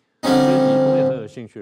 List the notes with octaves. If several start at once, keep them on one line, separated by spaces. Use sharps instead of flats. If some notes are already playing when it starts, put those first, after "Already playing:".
D3 F3 G3 C4 C#4 D#4